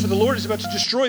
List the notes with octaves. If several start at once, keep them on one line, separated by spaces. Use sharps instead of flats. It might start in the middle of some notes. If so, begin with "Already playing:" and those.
Already playing: G2 G3 A#3
F5